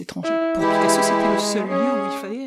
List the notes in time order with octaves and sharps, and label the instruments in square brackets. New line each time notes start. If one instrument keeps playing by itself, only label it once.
[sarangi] E4
[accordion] E3 E4 G4 [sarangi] G#3
[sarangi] C#4 [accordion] G#4